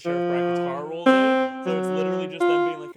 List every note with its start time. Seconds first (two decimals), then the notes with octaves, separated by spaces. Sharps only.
0.06 F3
1.06 C4
1.66 F#3
2.41 F4